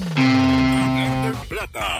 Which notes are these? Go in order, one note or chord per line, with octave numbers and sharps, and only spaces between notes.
C3